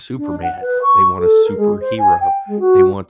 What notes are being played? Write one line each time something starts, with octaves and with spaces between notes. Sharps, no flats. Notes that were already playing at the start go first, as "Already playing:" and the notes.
D4
F#5
B4
C#6
A4
A#4
G#3
C5
G#5
G5
G#3
F#4